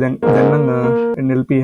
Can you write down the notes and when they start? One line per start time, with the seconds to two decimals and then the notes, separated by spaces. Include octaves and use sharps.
0.23 G#2 A#3
0.83 A#3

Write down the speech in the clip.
දැන් දැන්නම් NLP